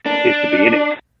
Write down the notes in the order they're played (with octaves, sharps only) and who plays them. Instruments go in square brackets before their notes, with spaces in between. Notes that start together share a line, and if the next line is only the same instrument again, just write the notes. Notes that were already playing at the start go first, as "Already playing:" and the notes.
[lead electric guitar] D4